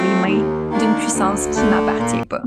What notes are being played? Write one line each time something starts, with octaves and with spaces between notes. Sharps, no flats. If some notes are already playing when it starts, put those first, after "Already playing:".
Already playing: F3 A3 C4
D#2
D#3 A#3 D4
D2
D3 A3
A#2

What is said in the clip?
les mains d'une puissance qui m'appartient pas.